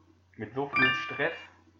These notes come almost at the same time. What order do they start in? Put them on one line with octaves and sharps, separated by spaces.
D6 D7 G6 A6 F7